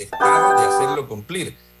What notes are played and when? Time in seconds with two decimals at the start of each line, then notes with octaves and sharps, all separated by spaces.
0.13 A5
0.20 G3 B3 D4 G5
0.35 G5
0.50 G5
0.66 G5
0.80 D4